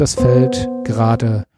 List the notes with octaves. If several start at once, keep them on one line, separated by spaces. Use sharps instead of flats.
B3 C5